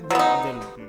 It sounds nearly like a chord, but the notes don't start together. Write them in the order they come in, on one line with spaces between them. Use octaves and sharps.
F#3 B3 D#4